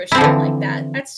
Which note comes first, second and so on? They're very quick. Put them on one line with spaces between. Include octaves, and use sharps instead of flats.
E4 C4 F3 D3 E3